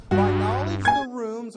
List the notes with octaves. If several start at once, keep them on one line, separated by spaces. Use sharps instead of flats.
G2 F#4
G#5 G#6